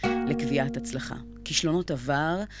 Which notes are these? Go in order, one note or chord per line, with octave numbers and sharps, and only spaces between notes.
A#3 F#4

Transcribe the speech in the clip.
לקביעת הצלחה. כישלונות עבר,